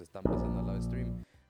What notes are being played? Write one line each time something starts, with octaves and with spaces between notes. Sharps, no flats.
A#1